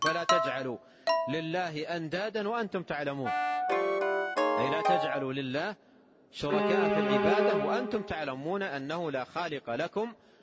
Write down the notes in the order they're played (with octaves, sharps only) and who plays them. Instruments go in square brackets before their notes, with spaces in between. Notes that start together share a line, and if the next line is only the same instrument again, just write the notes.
[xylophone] C#6 G6
E5 C6 E6
E5 B5
[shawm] D4 [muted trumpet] F#5
[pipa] F3 A3 F4 [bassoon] G3 [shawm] C#6
[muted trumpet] E4 [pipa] F4 [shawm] F#5
[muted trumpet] A#3 [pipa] D#4 C#5 [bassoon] G#4 [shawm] C6
[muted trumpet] C#4 [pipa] D#5 G5
[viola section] G#3 G4